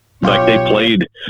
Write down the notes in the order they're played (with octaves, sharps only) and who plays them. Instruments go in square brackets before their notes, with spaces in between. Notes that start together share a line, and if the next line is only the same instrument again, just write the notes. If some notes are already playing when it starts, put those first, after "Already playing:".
[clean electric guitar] B1 F4 G4 [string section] C#5